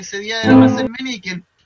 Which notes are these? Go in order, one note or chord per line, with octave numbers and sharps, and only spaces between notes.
A2 B3 C4